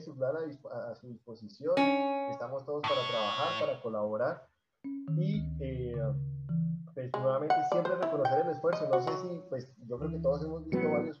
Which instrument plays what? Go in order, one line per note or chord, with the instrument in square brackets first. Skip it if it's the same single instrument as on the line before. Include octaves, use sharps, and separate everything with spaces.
[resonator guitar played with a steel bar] C#4
[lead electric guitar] A2 C#5
[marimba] C#4
D#3
D2
C#3
E3
[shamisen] G#3
F#5
D5
C5
E4
G5
D#5
F#4
F#3
[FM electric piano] D2 E3
[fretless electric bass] A1 F#3 B3 [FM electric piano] C#7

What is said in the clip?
su plan a, su disposición, estamos todos para trabajar, para colaborar y eh, pues nuevamente siempre reconocer el esfuerzo. No sé si, pues yo creo que todos hemos visto varios